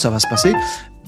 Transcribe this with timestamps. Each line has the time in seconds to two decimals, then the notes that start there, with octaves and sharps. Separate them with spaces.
0.24 G#5
0.34 D#5
0.44 F4
0.54 A5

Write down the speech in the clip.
ça va se passer.